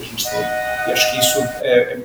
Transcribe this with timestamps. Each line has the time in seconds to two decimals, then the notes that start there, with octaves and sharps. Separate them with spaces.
0.24 D#5 F#5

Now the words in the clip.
a gente tem. E acho que isso é,